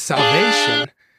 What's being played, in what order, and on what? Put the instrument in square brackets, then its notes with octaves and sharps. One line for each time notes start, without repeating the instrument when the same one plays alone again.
[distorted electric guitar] D4 [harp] G#4 D5 [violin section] F5 F#6 [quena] A5